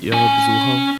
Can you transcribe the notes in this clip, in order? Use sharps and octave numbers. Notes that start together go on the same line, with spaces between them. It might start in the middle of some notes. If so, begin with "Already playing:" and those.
C#4 G#5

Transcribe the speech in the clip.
ihre Besucher